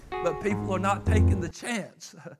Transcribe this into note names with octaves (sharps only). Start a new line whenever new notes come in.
F#4 G#4
G#2
G#1 F2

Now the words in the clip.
but people are not taking the chance.